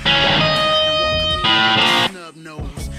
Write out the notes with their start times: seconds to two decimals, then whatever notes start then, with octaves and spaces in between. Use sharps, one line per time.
0.06 E3 C#4
0.26 G2 D#3
0.41 D#5
1.44 A2
1.77 F3 A#3